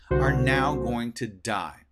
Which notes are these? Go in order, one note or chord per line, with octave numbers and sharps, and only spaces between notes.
C2 D3 F#4 C5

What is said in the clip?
are now going to die.